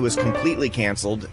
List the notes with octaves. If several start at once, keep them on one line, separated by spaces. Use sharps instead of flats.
D4
C5
C#5
D5